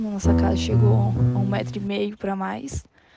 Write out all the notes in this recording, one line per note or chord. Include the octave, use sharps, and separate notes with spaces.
E2
A#2
B2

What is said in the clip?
Na nossa casa chegou a um metro e meio para mais.